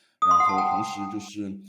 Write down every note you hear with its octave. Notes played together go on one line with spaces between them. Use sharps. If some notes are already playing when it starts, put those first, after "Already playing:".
D#6
C6
F#5
A5
G5